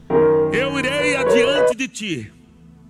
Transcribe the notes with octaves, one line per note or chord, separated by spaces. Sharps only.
F#2 D#3 A#4
B4
B4
A#4 C#5
C#5
B4 D#5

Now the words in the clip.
eu irei adiante de ti,